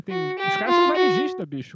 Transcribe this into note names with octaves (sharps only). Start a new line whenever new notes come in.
F#4
G4
F4
F#4